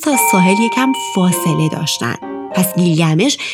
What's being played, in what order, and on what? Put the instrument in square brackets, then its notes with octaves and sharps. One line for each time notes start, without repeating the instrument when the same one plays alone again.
[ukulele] A4 G5 [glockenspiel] A#5 D7
[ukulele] G4
[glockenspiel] F#7
[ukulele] F4 C5
C#4 G4
C5 D#5 A5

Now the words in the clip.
تا ساحل یکم فاصله داشتن. پس گیلگمش